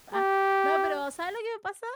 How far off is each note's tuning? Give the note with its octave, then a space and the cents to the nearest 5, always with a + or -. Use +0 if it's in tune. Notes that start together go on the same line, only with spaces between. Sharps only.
G4 -10